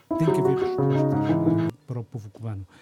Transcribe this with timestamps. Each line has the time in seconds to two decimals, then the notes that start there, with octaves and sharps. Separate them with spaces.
0.11 E4
0.27 F#3
0.45 F#4
0.62 F#4
0.78 C#3
0.95 D#4
1.12 G#2
1.29 E3
1.46 E3